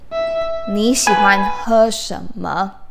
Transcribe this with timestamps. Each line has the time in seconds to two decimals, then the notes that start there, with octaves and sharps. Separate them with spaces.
0.12 E5
1.07 B4 G#5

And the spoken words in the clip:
你喜欢喝什么？